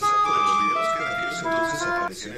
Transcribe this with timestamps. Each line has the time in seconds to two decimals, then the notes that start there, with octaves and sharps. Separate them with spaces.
0.02 G#4
0.25 D6
0.75 E5
0.99 F5
1.44 E4
1.80 F4